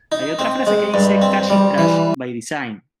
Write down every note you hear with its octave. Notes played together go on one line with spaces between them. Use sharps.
D#4
C4
G#3
G2
C4
G3
E3